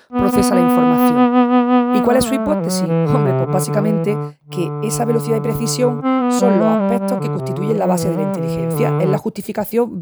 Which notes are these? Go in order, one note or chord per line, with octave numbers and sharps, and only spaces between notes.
B3
B3
B3
A3
B3
A3
G3
E3
F#3
E3
D3
C3
D3
D3
E3
D3
D3
C4
B3
G3
A3
G3
G3
D3
C3
D3
E3
F#3
E3
G3
E3
D3
E3
D3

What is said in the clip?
procesa la información. ¿Y cuál es su hipótesis? Hombre, pues básicamente que esa velocidad y precisión son los aspectos que constituyen la base de la inteligencia, es la justificación